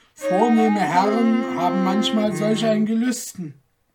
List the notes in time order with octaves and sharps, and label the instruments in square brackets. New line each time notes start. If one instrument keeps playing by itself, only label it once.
[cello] D#4 [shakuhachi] C#5
[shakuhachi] F#5
F#5
G#5
F#5
[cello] C4 [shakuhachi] F5
[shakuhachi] G#4
F#4
F4
[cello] C4
D#3
[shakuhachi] F#4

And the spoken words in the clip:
Vornehme Herren haben manchmal solch ein Gelüsten.